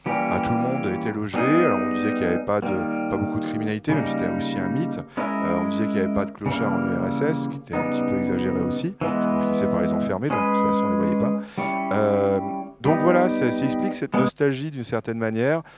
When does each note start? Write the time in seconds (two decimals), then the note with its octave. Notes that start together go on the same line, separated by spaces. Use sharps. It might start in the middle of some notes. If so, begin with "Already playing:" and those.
0.06 E3 G3 A#3 C#4 G4
1.34 G3 B3 D#4 G#4
2.62 D#3 G3 A#3
3.89 C#3 G3 A#3 D#4
5.17 G#3 C#4 E4 A#4
6.46 C#3 E3 G3 A#3
7.73 C#3 G3 B3 D#4
9.01 E3 G#3 B3
10.30 G#3 C#4 G#4 B4
11.58 G3 C#4 E4 G4 C#5
12.85 G3 B3 D#4 G4
14.14 G#3 B3